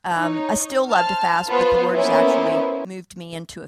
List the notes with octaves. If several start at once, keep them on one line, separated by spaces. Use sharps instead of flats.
D#4 C#5
C5 A5 F6
B3 F4 C5
A#3 B3 C#4 E4 C5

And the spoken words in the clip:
Um, I still love to fast, but the Lord has actually moved me into a